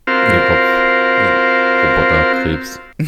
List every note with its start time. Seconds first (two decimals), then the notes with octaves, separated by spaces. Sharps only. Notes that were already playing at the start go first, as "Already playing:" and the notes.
0.07 C4 F4 F#4 A#4 C5 F5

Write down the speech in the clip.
Ja. Kehlkopf, Ja. Roboter, Krebs.